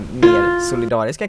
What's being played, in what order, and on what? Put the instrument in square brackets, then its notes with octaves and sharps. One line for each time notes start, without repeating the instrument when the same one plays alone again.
[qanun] F4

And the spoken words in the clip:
mer solidariska